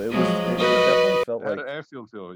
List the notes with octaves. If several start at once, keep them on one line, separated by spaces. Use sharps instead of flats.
F3 F#3 G#3
F#4 B4 D#5